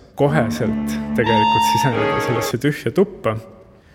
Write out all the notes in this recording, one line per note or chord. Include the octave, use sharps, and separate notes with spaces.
D#2
D2 A3
A5 A#5
D#3 A#3 C#4 G#4 A4 C#5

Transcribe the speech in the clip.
koheselt tegelikult siseneda sellesse tühja tuppa.